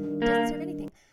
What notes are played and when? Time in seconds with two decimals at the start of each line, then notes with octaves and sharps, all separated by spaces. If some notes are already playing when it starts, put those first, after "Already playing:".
Already playing: G2 D#3
0.22 A#3